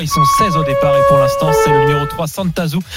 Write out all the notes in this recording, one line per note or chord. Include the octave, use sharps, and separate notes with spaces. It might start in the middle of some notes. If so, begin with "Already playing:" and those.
C#6
C#5
A4